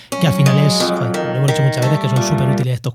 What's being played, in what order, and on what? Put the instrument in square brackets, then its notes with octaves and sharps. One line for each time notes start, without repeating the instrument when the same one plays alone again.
[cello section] F#3 [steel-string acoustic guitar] C#4
[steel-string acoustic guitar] G#3
F2
D#3
D#3
[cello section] G3 [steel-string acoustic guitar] A3
[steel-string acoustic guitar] A#2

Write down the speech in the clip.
que al final es, joder, lo hemos dicho muchas veces, que son súper útiles estos